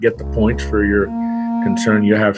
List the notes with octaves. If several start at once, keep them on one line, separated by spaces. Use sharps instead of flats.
C#2
A#3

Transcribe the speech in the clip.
get the points for your concern you have